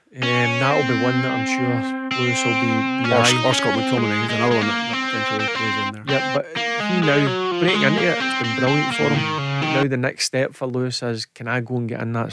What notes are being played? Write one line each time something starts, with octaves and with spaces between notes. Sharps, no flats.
C#4
C4
C4
C#4
D#4
C#4
C4
G#3
G#3
G#3
A#3
C4
C4
A#3
C4
C4
A#3
G#3
G#3
F#3
F3
F#3
G#3
A#3
C4
C4
C4
A#3
D#3
C#3
D#3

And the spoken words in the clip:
um, that'll be one that I'm sure Lewis will be be or, or Scott McTominay is another one that, that potentially plays in there. Yep, but he now breaking into it, it's been brilliant for mm. him. But now the next step for Lewis is can I go and get in that